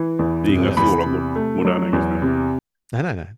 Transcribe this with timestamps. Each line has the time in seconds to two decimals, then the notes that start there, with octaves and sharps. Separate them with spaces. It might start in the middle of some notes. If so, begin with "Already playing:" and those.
Already playing: E3
0.19 E2
0.48 C3
0.77 E2 B5
1.06 C3
1.35 A3
1.65 F#3
1.93 E2
2.22 C3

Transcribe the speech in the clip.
Det är Ja, inga ja, svåra ord, modern engelska. Nej, nej, nej.